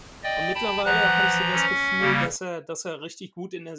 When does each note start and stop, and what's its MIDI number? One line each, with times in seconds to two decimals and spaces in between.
0.24 0.52 74
0.24 0.52 75
0.24 0.52 79
0.55 0.82 79
0.55 0.82 81
0.55 0.82 83
0.86 1.65 52
0.86 1.65 53
0.86 1.37 78
0.86 1.65 82
1.54 2.13 61
2.01 2.24 49
2.01 2.24 55
2.01 2.24 58